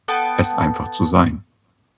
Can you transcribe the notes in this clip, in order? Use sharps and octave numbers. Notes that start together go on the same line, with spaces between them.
B3 A4 G5 A5